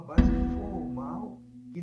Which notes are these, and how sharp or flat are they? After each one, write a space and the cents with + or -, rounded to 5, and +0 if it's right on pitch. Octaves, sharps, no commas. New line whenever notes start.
B3 +5 E4 +15